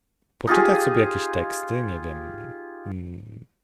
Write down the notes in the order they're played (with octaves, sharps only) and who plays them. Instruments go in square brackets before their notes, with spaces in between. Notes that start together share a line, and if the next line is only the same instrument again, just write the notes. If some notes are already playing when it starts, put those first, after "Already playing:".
[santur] D#4 F4 G4 G#4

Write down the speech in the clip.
poczytać sobie jakieś teksty, nie wiem, mm,